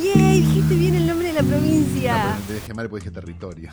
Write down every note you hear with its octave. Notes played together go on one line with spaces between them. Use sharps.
D#2 D#3 A3
F#1 F#2 B2